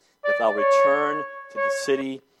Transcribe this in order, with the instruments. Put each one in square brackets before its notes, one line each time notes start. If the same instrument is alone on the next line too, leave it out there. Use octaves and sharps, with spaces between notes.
[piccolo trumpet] D5
C#5
C#5